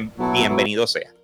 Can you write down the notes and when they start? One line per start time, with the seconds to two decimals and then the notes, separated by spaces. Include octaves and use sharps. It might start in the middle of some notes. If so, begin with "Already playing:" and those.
0.18 B2 F#3 B3 E4 A4
0.48 F#3 B3 E4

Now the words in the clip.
bienvenido sea.